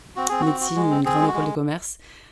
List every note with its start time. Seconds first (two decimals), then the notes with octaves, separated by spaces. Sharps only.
0.16 C4 F#4
0.29 C4 G#4
0.41 F#4
0.46 C4
0.61 F#4
0.76 G#3
0.90 C4
1.05 C4 G#4
1.20 G#3
1.28 F#4
1.34 G#3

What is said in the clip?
médecine ou une grande école de commerce.